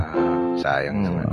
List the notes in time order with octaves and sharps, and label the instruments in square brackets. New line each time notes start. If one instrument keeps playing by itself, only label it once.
[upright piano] F3 C4 F4 A4 C5